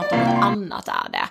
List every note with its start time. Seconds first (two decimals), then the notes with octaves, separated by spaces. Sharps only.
0.02 D5
0.13 C2 A#2 A#3 F5
0.27 G5
0.36 C6